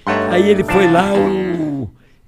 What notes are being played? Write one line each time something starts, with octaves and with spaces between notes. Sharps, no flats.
G2 A3 D#4 C#5 F#5 C6
D5
C2 F3 D4 F4 D5 A5
E2